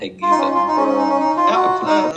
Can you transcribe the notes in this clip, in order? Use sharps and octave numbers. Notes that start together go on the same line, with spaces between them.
F4
D#4
C#4
F4
D#4
C#4
C#4
D#4
C#4
D#4
F4
F#4
D#4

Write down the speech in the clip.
Hegg isteden. For eh, Ja, jeg tror har eh,